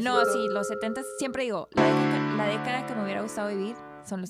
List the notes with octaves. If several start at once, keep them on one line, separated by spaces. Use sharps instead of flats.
G#4 A4 C5 E6 F6
D3 A3 D4 E4 F#4 C5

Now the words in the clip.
no, siento sí, los 70 siempre digo, la década, la década que me hubiera gustado vivir son los